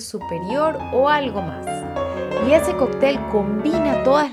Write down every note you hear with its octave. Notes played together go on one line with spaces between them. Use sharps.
F2 A#5
F#3
D3 A5
F2
F2 G#5
F#3
D3
F2
F2 G5
F#3
D3 F5
F2
F2 C#5
F#3
C5
D3
C5
F2 C#5
D2 D5
F#3
C#3
A3
D2
F#3
C#3
A3
D2 E5
F#3 D#5
C#3